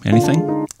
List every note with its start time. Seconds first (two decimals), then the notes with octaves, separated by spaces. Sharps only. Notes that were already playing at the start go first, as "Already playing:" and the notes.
0.12 D3 F4
0.24 D4
0.37 G#3
0.48 D#4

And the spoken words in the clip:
Anything?